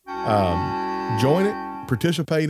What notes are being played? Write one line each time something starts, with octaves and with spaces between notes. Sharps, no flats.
C2 C#4 F#4 G5 A5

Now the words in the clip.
Um, join it, participate